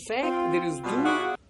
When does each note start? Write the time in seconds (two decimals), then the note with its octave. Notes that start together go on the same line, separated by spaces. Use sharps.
0.23 C4 F4
0.83 B2 G3 F4
1.05 E4 F#4 G#4 D5 F5 F#5